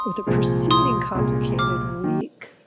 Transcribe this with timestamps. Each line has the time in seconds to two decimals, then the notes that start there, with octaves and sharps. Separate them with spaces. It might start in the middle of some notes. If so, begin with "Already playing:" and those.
Already playing: C6 D#6
0.27 C2 A#2 F3 G#3
0.71 C6 D#6
1.15 C2 A#2 G#3
1.59 D6 F6
2.04 D#3 A#3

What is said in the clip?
with a preceding complicated week.